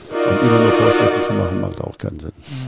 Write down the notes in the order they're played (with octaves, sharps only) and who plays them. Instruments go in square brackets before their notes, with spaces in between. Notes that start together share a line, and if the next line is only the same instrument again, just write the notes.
[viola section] D#4 F4 F#4 A#4 D5 D#5